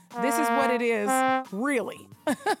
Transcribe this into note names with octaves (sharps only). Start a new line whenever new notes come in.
A#3
C4